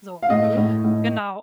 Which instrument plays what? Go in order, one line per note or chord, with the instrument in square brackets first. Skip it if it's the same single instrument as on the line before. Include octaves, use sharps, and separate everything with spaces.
[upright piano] F5
A2 D#5
A2
A2